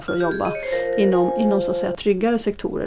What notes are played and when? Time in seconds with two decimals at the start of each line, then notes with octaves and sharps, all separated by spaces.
0.08 F4
0.20 G4
0.31 G#4
0.45 D#5
0.55 C#5
0.63 C5
0.72 F3 A#4
0.93 A#4
1.12 F3 G#5